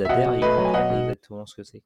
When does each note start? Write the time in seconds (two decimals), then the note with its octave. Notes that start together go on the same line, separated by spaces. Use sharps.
0.05 E5
0.09 B2 D#5 F#5
0.26 B2
0.42 A3 B4 D#5
0.58 F#3
0.65 G#5
0.74 B2 D#5 F#5
0.90 B2